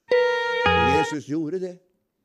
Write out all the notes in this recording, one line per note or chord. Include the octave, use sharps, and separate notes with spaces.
A#4 B4
F2 G#4